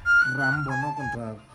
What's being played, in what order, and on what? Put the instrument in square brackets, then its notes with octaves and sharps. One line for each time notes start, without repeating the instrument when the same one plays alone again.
[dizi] F6
F#6
F#6
F6
G#5
A5
A5
G#5